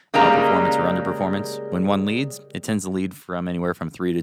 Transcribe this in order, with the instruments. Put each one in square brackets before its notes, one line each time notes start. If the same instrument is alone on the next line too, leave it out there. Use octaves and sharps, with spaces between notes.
[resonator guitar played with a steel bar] C#3 G3 G#3 A#3 A#5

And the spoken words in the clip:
outperformance or underperformance, when one leads, it tends to lead from anywhere from three to